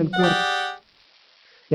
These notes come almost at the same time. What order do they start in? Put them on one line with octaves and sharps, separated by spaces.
F#5 G#4 D5 G4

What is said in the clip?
el cuerpo. Y